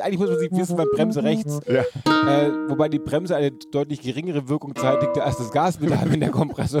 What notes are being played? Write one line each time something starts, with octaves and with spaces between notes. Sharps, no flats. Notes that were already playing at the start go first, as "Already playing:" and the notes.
A#4
F#3
F3
G#4
A3
A3
D3
B4
D#4 A#4
E3 B3 E4 C5 D5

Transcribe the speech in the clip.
Eigentlich muss man sich wissen, wann Bremse rechts. Ja. Äh, wobei die Bremse eine deutlich geringere Wirkung zeitigte als das Gaspedal, wenn der Kompressor